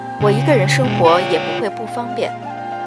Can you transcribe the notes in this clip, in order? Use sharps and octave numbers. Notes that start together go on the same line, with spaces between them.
C#3
B2 G#3
F4 C#5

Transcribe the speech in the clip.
我一个人生活也不会不方便。